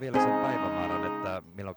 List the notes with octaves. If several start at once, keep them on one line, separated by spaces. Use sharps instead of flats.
C#3 G#3 C4 D#4 G#4